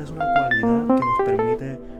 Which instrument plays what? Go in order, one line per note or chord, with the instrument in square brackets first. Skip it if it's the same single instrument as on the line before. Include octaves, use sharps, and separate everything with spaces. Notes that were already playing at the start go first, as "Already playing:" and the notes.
[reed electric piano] F5
F5
A6
A#3
C4
C6
G4
A4